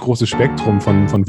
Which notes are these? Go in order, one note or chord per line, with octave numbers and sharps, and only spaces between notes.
D#2 D3 F#3 A#3 A4 A5
G#4 G#5
D2 D3 G3 A4 A5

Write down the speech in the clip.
großes Spektrum von, von